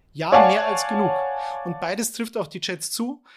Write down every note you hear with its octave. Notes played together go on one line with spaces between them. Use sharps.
C#5 D5 F5 F#5 G#5 A5